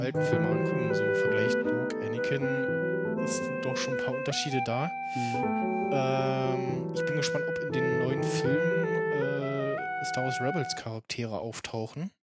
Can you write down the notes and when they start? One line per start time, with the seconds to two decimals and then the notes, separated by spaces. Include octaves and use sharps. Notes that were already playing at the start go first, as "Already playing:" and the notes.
Already playing: D#3
0.14 D#3 B4
0.26 D#3
0.33 E3
0.43 F#3
0.51 G3 C5
0.71 F#3
0.90 G3 B4
1.08 G3
1.27 A3
1.46 B3
1.65 D#4 B4
1.90 A4
2.16 B4
2.41 C4 B4
2.68 E3
2.81 F#3
2.92 G3
3.05 A3
3.16 B3 C5
3.34 A3
3.41 B3
3.67 B3
3.92 B4
4.10 C5
4.30 F#5
4.49 G5
4.68 G5
5.34 B3
5.43 A3
5.62 F#3
5.82 G3
6.19 G3
6.44 F#3
6.69 E3
6.95 B4
7.70 E3 A4
7.82 F#3
7.93 E3
8.08 E3 A4
8.17 D#3
8.26 E3
8.45 E3 B4
8.71 G3
8.83 A4
9.21 B4
9.40 E5
9.59 D#5
9.78 F#5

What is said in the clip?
alten Filme anguckt und so vergleicht Luke, Anakin, äh, ist doch schon ein paar Unterschiede da. Mhm. Ähm, ich bin gespannt, ob in den neuen Filmen äh, Star Wars Rebels Charaktere auftauchen.